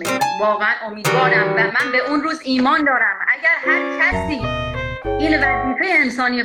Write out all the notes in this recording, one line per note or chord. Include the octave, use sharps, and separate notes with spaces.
A#2 G3 C4
G#5 A5
D#3 E3 G3 F#4
B3
C#4 F4 C5 D5
D1 F2 F#3 A#4 E5 A5 A#5
D1 B2 D#5
C5
G1 E4 G#4 C#5 G5
A3 C#4 F#4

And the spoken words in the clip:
بگیریم. واقعا امیدوارم و من به اون روز ایمان دارم. اگر هر کسی این وظیفه انسانی